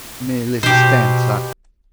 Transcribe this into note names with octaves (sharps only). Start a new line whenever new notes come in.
B2 G4 C5